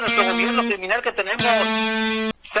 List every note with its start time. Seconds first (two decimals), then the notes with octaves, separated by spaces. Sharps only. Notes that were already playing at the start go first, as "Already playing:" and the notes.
0.08 A#3
1.41 A3